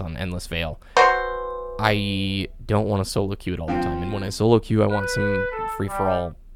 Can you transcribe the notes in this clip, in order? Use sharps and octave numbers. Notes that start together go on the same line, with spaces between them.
E3 F#4 C5
F3 C4
B4
A4
G3